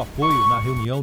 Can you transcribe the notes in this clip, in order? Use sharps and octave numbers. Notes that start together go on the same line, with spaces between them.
C#6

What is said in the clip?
apoio na reunião